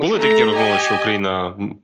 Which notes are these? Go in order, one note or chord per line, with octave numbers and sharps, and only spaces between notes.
A3 A#5
G4 D#5 G#5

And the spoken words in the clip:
були такі розмови, що Україна